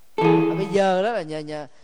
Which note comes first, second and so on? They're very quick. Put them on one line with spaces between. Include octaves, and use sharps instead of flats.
A4 E3 G#4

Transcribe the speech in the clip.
Mà bây giờ đó là nhờ nhờ